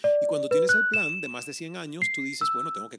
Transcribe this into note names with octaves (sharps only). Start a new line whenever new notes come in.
D5
B4
F#6
E7
C7
E6